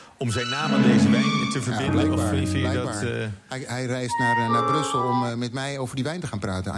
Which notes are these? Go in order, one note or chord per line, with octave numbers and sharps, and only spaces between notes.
E6 F#6
C#3 G#3 A3 B3
C#6 D6
F#2 D#4
A#5
C#4 G#4 A4 C5 D6
G4 B5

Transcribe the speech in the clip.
om zijn naam aan deze wijn te verbinden? Ja, of vind je dat... hij, hij reist naar, naar Brussel om met mij over die wijn te gaan praten.